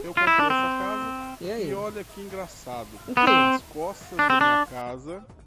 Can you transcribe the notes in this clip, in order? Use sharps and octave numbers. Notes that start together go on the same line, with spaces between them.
F4
E4
D4
C4
B3
C4
D4
C4
D4